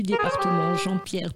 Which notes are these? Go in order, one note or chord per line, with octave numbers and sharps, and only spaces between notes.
A#4
G#4
C5
C#5
G4